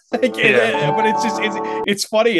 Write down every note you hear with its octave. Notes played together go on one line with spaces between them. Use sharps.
A2
A2
A2
D3 A5
G5
D3
A5
F#3
A2
A3